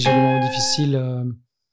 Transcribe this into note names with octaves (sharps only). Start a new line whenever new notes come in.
C4 G#5